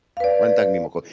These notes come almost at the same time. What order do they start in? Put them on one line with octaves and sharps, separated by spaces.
F5 B4 D5